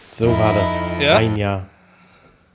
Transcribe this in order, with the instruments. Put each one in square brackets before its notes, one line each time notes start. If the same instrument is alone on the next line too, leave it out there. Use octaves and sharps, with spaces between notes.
[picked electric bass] F2 [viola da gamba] D#4 E4